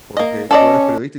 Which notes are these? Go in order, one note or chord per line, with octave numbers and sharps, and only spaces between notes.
A#3 D#5
C#4 A4 D5 D#5